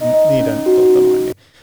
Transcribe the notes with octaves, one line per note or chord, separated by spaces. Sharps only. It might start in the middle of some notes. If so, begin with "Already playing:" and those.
Already playing: D#4
D#5
C#4
F#4